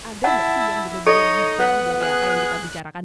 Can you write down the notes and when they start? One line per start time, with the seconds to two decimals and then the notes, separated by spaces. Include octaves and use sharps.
0.24 E4 F#5 A5
1.07 D#4 A4 C#5 D#5
1.59 B3 F#5
2.02 G#4 F#6